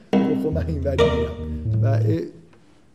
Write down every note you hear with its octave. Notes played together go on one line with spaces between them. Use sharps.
C2
E2
D#2 A#4 D5 D#5
D#2
A2